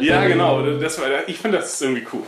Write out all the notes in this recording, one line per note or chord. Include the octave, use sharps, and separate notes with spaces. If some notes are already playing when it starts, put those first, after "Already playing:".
C3 A3 B3 D4 A4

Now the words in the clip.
Ja, genau. Das war, ich finde das ist irgendwie cool.